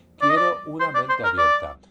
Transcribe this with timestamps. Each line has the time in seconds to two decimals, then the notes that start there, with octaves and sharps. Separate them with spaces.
0.22 D5
0.30 D#5
0.37 D5
0.80 C5
0.95 D5
1.09 C5
1.24 A#4
1.38 D5